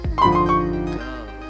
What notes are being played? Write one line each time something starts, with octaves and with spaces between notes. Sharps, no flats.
C6
F2 D3 F3 B5
C6
C#6